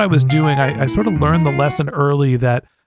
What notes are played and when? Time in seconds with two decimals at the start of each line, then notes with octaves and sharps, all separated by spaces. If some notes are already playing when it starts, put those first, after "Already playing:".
0.10 C3
0.30 F5
0.44 G#5
0.61 A#4
0.72 A2
0.87 E4
1.01 D#4
1.16 E2
1.34 D#4
1.46 F4
1.66 F#4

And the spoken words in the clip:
I was doing, I, I, sort of learned the lesson early that